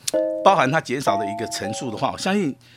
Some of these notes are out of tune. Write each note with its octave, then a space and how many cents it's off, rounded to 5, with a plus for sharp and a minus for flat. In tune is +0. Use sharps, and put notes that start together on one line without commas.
E4 -40 C5 +0 D#5 +0
E4 -40 F5 -25 A5 +0
C#5 +0 G5 +0